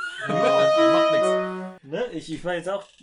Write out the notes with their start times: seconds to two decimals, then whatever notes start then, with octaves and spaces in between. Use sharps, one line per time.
0.24 C#3 D#5
0.77 E4
1.19 F#3